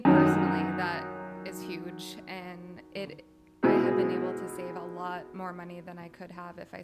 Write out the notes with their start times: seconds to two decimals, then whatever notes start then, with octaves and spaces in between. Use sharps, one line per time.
0.05 F#2 D#3 F#3
3.63 B2 G#3 C4 E4